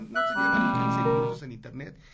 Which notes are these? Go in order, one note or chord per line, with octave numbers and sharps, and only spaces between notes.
E5 F#6
C#3 G3
F2 G#3 A#3
A1 B2
A#4